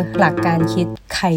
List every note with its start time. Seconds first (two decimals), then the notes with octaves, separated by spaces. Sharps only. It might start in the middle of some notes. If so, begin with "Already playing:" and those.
Already playing: A2
0.14 F3
0.37 A2
0.60 A2